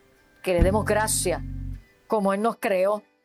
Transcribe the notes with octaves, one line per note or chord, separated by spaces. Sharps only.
F#1 C4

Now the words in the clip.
que le demos gracia como Él nos creó.